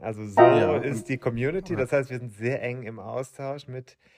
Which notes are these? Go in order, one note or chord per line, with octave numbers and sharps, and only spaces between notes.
F4 F#4 D#5 E5 G5 A#5